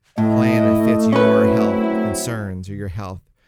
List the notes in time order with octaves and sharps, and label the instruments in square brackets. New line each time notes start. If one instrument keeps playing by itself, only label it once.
[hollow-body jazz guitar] A2 [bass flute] A3 [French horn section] E4 D#5
[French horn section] F#3 C4 E4 [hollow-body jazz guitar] C#4 B4